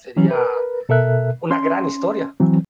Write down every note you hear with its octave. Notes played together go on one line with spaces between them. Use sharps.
E3 F#3 C#4
A#4 B4
B2 A4 A#4 E5 F#6
C#4 C6
E3 F#3 C4